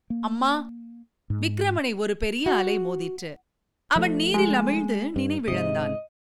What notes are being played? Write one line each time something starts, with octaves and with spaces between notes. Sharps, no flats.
A#3
G#2
F#4
F3 A3
G#3
G2
G#2 C3 D#5